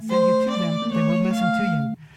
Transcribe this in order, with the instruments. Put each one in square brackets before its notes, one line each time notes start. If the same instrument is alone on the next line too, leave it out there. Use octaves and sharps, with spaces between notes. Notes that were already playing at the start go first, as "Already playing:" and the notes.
Already playing: [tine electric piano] A3
[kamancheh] C5
D5
[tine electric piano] A#3
[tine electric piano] A3 [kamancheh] C#5
[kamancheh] F5